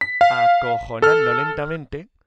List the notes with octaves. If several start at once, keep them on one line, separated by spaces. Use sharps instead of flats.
B6
F5
A4 F6